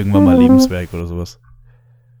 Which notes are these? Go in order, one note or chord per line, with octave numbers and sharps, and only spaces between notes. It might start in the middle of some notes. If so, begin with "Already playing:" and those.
D4
C4
B3
C4